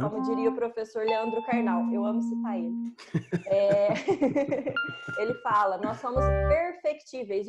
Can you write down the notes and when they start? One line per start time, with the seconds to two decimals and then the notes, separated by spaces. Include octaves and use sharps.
0.13 C4
1.08 A5
1.52 A#3
4.76 F6
6.16 C#2 G4 D5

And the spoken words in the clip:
Como diria o professor Leandro Carnal, eu amo citar ele. É... ele fala: nós somos perfectíveis.